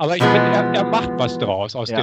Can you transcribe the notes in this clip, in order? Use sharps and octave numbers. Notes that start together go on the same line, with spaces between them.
B2 E3 F3 G#3 B3